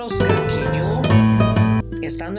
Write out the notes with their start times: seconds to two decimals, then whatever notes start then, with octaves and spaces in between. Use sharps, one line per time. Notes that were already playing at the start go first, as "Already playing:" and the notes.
0.20 D#2 B4
0.29 A4
0.37 B4
0.66 D#2
1.04 D#5
1.10 A2 C#5
1.40 D#5
1.56 A2